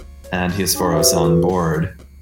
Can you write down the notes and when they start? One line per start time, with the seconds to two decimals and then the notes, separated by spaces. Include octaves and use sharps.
0.74 D4 G#5 D6
0.91 F#4 G4 B4 C5 E5
1.14 C4 F4 A4 B4